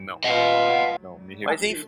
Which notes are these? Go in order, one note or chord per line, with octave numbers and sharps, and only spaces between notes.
B3 F4 D#5 F#5